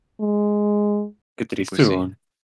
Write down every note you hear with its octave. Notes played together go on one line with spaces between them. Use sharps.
G#3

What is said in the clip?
Qué triste, pues sí.